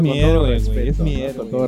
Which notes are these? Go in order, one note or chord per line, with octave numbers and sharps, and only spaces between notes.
G1
B3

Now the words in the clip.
mi con todo héroe, respeto, güey. Es mi. Con todo